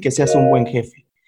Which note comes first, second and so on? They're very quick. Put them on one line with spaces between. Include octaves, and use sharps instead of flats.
A#4 C#5 F#4 D#5 F5